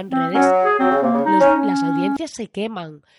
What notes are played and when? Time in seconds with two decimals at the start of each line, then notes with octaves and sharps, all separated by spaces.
0.11 C4
0.34 F#3 C#4
0.65 G#4
0.79 F#3 C4
0.91 C#3
1.02 C3 A#3
1.14 C#3
1.25 D#4
1.41 C#4 D#4
1.56 C#4